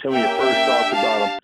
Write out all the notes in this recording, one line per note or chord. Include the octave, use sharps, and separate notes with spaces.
A#3 C#4 G4 E5 G5
E5 G5
D4 G4
F5 A5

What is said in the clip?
tell me your first thoughts about them.